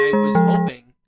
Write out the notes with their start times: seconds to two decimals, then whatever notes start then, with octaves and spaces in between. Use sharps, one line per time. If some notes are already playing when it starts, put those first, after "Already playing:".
Already playing: G#4
0.13 G#3
0.35 F3